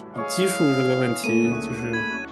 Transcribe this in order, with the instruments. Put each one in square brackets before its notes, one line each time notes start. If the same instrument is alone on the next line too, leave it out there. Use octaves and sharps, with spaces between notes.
[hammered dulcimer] G#4 C#5 D#5 [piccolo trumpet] F5
[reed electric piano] A3 A#3 A4 [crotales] D#7
[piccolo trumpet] B5 [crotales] G#6